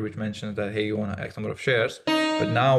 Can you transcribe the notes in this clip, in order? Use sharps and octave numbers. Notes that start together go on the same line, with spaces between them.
D#4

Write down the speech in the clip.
which mentions that hey, you own X number of shares. But now